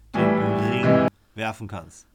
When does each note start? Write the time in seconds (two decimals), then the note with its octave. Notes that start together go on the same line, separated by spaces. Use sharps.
0.14 A2 E3 G3
0.83 C3 E3 G#3